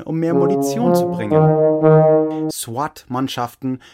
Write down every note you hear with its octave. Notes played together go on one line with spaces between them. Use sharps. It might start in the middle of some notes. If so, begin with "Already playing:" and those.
C#3
F3
D#3
D#3